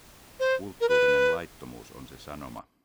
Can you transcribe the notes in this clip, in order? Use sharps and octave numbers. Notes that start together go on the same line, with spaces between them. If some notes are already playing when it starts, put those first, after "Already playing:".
C5
A#4
B4